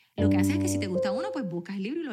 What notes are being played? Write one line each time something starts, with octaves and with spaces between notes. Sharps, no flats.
G2
C5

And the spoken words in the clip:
lo que hace es que si te gusta uno, pues buscas el libro y lo